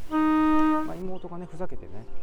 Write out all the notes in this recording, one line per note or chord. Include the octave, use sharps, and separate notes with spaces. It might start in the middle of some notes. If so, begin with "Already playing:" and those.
D#4